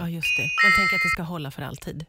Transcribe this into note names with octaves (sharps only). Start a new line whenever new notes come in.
D#7 F7
E6 A#6 C7